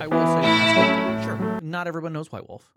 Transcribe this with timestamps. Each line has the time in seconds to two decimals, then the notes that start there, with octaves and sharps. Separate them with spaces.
0.11 E3 B3 E4
0.44 A2 E4
0.76 F#3 A3 C#4
1.08 A2
1.39 F#3 A3